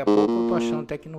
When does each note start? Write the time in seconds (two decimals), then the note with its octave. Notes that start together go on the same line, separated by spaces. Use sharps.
0.06 G#2
0.17 G#2
0.27 A#2